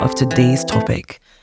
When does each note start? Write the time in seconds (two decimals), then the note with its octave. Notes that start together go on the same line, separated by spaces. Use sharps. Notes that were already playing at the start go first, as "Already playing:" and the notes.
Already playing: C4 G4 A4
0.31 E3
0.72 A3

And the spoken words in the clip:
of today's topic